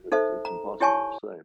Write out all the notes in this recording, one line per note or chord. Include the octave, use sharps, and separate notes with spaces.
D#4 A4 C5 E5
A#5
E4 G4 C#5 G#5 A5 C#6